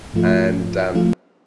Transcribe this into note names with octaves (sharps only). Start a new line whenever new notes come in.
G#2 F3 A3 F4
F3 A3 F4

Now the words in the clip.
And um,